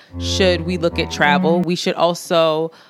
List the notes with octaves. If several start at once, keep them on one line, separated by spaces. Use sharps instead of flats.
F2
E2
F#3